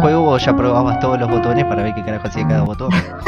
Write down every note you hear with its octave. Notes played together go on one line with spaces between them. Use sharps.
F#5
C#4
F#5
F4
D#2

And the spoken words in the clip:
juego vos ya probabas todos los botones para ver qué carajo hacía cada botón.